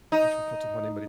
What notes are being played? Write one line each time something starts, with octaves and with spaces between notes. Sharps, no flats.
D#4